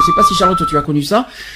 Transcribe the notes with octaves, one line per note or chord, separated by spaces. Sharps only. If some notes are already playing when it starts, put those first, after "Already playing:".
Already playing: D6
E6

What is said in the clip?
sais pas si Charlotte, tu as connu ça.